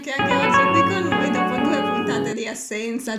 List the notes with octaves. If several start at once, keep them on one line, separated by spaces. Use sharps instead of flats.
A2 F#3 C#4 G#4
B4
A4
C#5
A2 F#3 C#4 C#5
F#3 A3 D4 G#4
F#4
F#3 A3 D4 G#4
C#3 E3 G#3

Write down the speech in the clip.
che anche oggi è qui con noi dopo due puntate di assenza.